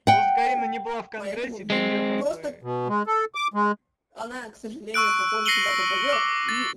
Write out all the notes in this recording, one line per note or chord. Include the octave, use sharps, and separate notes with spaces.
F#5 G5
G#3 C4
B2
G#3
A4
D6
G#3
C#6 E6 F#6 D7
A#6 C7 C#7 D#7 F#7 G7
D6
A6